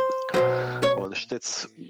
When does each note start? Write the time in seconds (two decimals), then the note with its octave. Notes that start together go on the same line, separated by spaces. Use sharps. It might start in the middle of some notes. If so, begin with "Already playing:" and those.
Already playing: C5
0.34 B1 B2 F#3 C5
0.83 C#5